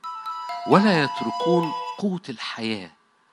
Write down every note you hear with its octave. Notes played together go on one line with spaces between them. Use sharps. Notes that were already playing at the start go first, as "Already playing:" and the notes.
B5 E6
A5
B5 E6
F5
A5
A5
F5
B4
A5
B5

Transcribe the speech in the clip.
ولا يتركون قوت الحياة